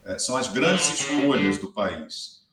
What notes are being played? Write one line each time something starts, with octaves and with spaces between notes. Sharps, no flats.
D3
F3
D3
C#3
D3
C#3
D3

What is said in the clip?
É, são as grandes escolhas do país.